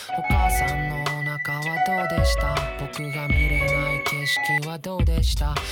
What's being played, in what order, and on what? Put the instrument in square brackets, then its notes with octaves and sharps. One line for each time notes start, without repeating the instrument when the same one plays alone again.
[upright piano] F#5
[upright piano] G#5 [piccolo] C#7
[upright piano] F#5
[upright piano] F#5 [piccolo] B6
[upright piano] F#5
E5
C#5
E5
[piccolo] C#7
[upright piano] C#5
[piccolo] B6
[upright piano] G#5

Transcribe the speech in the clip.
お母さんのお腹はどうでした？僕が見れない景色はどうでした？